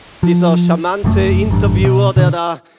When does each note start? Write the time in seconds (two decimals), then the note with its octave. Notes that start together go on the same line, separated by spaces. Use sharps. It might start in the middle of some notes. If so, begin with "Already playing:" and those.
0.23 F3
1.04 F1 F#2 A3
1.50 A1 G2
1.86 B2
2.16 B2 D3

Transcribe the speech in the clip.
Dieser charmante Interviewer, der da